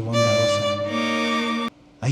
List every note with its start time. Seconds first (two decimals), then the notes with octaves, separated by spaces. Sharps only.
0.14 G#2 D5
0.86 A#3 D#4 C#5 D6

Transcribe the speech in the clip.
bondadosa. Ahí